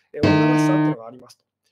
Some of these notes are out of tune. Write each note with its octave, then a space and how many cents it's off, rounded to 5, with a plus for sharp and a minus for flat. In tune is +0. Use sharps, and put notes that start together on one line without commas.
D#3 -30 E4 -20